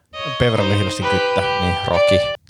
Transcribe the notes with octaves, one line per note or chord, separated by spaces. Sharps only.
C#5 D#5
D#4 C5
G4 B4
G4
D5